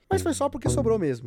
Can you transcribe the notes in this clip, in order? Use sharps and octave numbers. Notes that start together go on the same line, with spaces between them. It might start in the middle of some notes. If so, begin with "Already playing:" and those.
F#2
D#2 B2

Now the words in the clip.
Mas foi só porque sobrou mesmo.